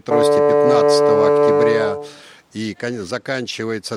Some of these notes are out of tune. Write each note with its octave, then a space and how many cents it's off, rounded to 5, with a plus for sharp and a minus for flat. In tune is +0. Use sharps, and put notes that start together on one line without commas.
D3 -10